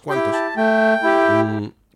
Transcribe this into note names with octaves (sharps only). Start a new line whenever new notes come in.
E4 G4 G5
A5
A3 G5
E4 G4